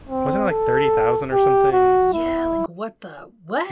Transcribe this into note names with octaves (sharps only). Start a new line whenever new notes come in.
C4
A4
G4
F#4
E4